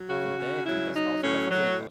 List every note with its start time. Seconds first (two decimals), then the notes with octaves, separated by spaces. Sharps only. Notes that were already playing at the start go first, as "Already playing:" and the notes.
Already playing: F#3
0.09 C#3 F#4
0.39 C#3
0.66 F#3 E4
0.94 F#3 D#4
1.23 A2 C#4
1.51 A2 F#3